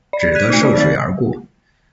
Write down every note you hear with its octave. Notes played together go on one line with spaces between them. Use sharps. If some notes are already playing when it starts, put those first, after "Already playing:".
D5
F#6 G#6 B6 D#7
A3 D#4
D#4 C5 D5
D#3 A6